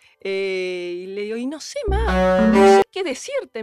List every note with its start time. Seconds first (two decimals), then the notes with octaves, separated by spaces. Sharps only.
1.88 B1
2.07 F#3
2.39 A3
2.52 G3